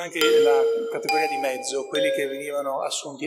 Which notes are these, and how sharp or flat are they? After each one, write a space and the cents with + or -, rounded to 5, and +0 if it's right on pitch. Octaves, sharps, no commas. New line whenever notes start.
A#4 -30
G5 +25
C#5 -35